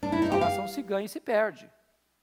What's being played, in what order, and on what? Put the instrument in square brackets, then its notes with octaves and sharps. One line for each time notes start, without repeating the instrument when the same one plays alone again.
[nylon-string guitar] D4
E4
D#4
G4
F5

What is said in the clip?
Salvação se ganha e se perde.